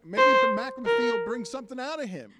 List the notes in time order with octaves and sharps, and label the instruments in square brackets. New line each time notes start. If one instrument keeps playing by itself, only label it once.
[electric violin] C5
A#4